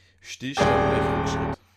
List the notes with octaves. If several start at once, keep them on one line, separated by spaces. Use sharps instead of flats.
D#1 G#1 G4 G#4 D5 G5